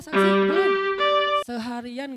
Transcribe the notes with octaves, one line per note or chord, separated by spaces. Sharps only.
G3
G4
D5